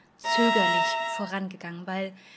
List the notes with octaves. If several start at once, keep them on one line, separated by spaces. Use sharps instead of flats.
E5 A#5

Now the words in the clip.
zögerlich vorangegangen, weil,